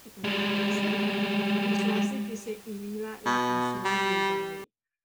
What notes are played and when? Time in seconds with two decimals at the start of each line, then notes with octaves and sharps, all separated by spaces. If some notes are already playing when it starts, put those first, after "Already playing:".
0.24 G3 G#3
3.25 B2
3.84 G3